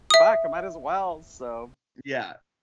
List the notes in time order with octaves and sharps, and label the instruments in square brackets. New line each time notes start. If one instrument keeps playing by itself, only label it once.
[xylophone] E5 D#6